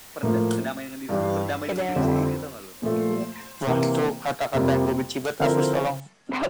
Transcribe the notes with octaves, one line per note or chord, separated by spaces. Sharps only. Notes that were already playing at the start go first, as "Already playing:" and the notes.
A2 F3 A#3 E4
G2 E3 G3
F2 D3 G3 C4
A#2 F3 A3
C3 E3 A#3
F2 C3 G3 A#3
D3 F3 C4 E4 A#4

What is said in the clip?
Perda, kedamaian dengan diri sendiri, berdamai dengan diri sendiri tau gak lu? iya wah itu kata-kata yang gue benci banget hapus tolong